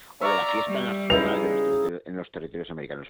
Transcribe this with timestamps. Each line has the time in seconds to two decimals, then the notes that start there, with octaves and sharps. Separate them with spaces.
0.21 D5 E5 F5 A#5 C#6
0.67 G3
1.10 C#3 G#3 D#4 E4 B4 F7